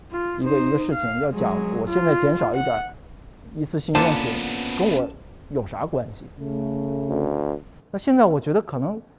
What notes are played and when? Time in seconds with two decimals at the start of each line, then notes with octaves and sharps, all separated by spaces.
0.12 F4
0.44 D#4 C5
0.92 F5
1.34 F#3 G#3
1.89 F4
2.54 F#5
3.95 D3 A#3 B3 C#4 F4 C5 A5
6.38 C#3 A3
7.09 D2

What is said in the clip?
一个一个事情。要讲我现在减少一点一次性用品，跟我有啥关系？那现在我觉得可能